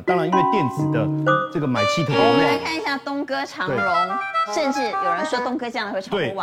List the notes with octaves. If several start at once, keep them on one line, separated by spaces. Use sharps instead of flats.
F#4 F5
C#4 B5 C6
D3 D#4
C5 D6 D#6
D5
C#4 A#4
F5
E5
G4
G5
E5
G#3
C#4
G#5
G4
G4
D#4
B3